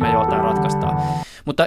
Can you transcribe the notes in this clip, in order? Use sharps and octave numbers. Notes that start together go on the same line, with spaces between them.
E2 A4
G3
D3
E2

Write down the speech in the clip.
me joo, tämä ratkaistaan. Mutta